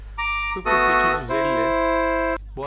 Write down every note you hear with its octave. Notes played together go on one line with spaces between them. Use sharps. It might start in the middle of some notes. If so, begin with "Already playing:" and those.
A#5 D6
A3 B3 F#4 A4 D#6
E4 C5